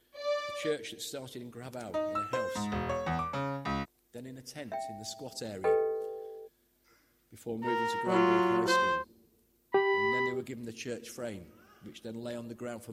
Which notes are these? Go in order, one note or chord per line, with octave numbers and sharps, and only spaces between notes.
D5
D#4
E6
C5
G#2
E1
C#5
E2
D6
C#3
C#2
E5 G5
G4 A4 B4 D#5 G5
A#4
F#3 F4
C5
G4 B5